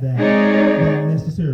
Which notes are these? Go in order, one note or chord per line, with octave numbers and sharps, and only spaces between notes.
G#3 C4 D#4 G#4 C#5 D5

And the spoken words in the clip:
that, that necessary